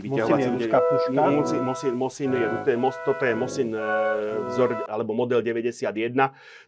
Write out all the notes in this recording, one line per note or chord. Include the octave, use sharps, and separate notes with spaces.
C#2 C#3 E3 B3 C#5 F#5
B4 E5
B1 B2 F#3 B3 E4 B4 E5
G#1 G#2 G#3 E4 C#5 F#5
B4 E5
G#1 G#2 E3 C#4
C#5 F#5
B1 B2 B3 B4 E5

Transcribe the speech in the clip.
vyťahovací Mosin je ruská puška? Mosin, Mosin, Mosin je, to je, toto je Mosin e, vzor, alebo model 91,